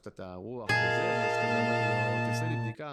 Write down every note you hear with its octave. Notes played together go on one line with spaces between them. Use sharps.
A#2 G#4 A#4 D#5 F5 A5